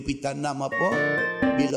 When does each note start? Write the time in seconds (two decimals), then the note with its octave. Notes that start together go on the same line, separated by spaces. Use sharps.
0.72 C#5 A#6
0.92 D3 F3 D#4 A#4 A6
1.18 C5
1.42 C4 D5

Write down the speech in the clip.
pi tanam apa? Bila